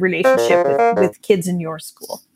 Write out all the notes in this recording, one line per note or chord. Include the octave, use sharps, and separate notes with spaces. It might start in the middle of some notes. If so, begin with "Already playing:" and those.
C4
A#2
F3
C#3
A#3
G#2